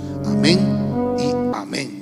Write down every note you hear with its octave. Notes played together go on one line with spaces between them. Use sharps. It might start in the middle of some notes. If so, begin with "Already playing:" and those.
Already playing: F#1 F#2 C#3
G#3
B3